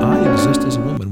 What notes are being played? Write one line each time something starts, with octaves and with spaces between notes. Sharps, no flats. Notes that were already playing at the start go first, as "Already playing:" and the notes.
Already playing: A2 F#3 B3 D4
D4
C#4
D4